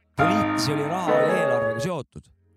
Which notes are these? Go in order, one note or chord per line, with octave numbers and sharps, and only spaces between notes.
G#1 D#4 F5 D#6
D#3 A3 B3 D#5
G#4 C#5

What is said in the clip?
poliitilisi oli raha oli eelarvega seotud,